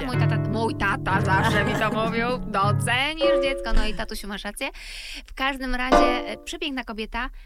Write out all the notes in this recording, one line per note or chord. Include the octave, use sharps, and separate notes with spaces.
G#2 D3 E4 F#4 C6
F#1 C2
G4 A4 C5 C#5 D#5 G#5
F#3
G#2 C#3
F4 C#5
D4 F4 B4